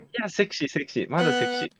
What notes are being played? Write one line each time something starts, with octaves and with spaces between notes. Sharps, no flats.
B3 F#5